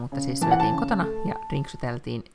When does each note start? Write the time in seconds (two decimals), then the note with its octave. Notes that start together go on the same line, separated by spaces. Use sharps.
0.12 C#3
0.42 E3 A5
0.51 F#5
0.60 A5
0.72 C#3
1.02 A3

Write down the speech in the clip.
mutta siis syötiin kotona ja rinksuteltiin,